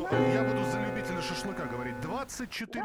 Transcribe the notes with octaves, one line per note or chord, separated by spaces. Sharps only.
B2 C4 G#4 F#6